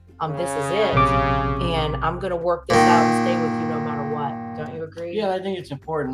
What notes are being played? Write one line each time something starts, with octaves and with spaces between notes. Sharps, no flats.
C#3
A#1 C3 D6
A#2 D#3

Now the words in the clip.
um, this is it and i'm going to work this out and stay with you no matter what don't you agree yeah, I think it's important.